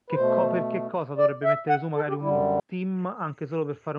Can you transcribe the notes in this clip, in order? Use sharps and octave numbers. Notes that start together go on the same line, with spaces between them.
B4
B2 A3 C5
D5
E5
F#5
A4
G4
F#2 D3 G3 E4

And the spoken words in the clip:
Che co- per che cosa dovrebbe mettere su magari un team anche solo per fare